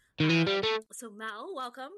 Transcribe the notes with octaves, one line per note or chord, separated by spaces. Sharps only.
D#3
E3
G3
A3